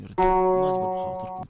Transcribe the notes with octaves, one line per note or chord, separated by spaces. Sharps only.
F#3